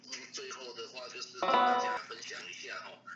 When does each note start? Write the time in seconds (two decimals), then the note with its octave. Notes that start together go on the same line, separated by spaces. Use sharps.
1.42 F#3
1.48 C4
1.54 B3